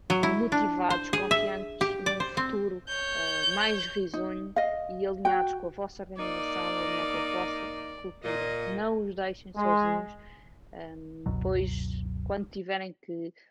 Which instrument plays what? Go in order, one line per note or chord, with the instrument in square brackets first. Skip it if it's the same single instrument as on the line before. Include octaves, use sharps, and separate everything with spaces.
[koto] F#3
E4
D4
C5
G#4
E5
G4
D5
C5
C4
[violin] C#5 G6
[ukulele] D#4
D#5 F5
F#4 G5
[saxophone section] A#3 D#4 [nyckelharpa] D5
[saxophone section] A#2 [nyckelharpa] D#5
[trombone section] G#3
[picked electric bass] F#1 C#2 B2 F#3